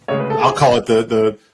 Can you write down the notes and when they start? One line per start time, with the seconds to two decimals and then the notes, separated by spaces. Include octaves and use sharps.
0.08 D2 C#3 G#3 C#5
0.19 B4
0.30 A4
0.41 G#4